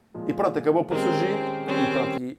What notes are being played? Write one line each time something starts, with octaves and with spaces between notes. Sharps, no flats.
A#2 F3 G#3
D#3 G#3 C4 C#4 G4 A#4
D#3 G3 C4 C#4 G4 C#5